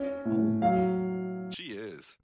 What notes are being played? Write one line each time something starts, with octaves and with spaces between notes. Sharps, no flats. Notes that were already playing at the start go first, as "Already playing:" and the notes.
Already playing: C#4
A2
F#3 F5